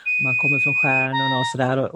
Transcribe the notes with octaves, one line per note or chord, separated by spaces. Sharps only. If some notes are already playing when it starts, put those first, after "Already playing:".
D#7
A#5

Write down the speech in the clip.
man kommer från stjärnorna och sådär.